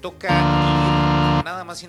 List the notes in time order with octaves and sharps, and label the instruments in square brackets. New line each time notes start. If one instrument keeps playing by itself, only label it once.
[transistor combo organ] D2 D3 F3 A#3